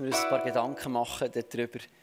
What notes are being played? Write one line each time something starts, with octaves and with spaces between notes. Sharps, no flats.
E4 F#4 B4 D5 E5 F#5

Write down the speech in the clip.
wir uns ein paar Gedanken machen darüber.